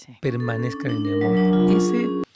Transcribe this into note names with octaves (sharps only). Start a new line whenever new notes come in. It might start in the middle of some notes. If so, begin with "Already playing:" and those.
C#4
A4
C#4
D4
D4
A#4
F#3
D4
F4
C#4
G#4
C#4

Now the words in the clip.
permanezcan en mi amor. Ese